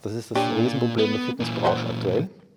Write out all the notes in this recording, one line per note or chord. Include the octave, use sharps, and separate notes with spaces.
A#2 D4 G4 C#5
B3
A#2 E3
B4 C5 F#5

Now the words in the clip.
Das ist das Riesenproblem der Fitnessbranche aktuell.